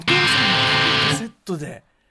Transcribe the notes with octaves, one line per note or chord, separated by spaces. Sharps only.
D3 C4